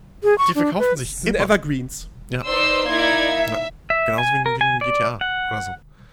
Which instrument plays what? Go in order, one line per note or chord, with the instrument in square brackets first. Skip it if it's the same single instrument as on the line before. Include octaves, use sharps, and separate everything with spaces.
[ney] G#4
C#6
D4
B4
[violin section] D#4 B4 C5 D5 C6 E6
A#3 D#4 E4 D5 G#6
E5
[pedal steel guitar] E5
G#5
A#4
G#5
D5
F#5